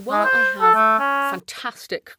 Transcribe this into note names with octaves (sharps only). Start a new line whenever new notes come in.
G#3
C5
A4
A3
C#4